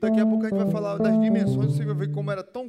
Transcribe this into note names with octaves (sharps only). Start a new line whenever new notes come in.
A3
G3
E3
A3
G3
C3
D3